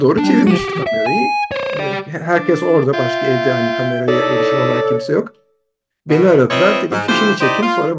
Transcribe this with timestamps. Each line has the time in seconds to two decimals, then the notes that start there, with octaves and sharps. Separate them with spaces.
0.18 D4
0.47 F#4 G4
0.87 E5
1.06 G#5
1.52 C5 C#5
1.79 G4 D5
2.36 D4
2.93 F4 E5 G5
4.08 D#4 E4 A4 C#5 D5
6.10 B2
6.50 F3 C4 B4 C#5 D#5 E5
6.92 G#2
7.08 D3 E3 F3 G4 C5
7.41 D#4 E4 G4 C5 D5 D#5
7.62 F4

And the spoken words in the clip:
doğru çevirmiş kamerayı. Herkes orada başka evde hani kameraya erişim olan kimse yok. Beni aradılar dedim fişini çekin sonra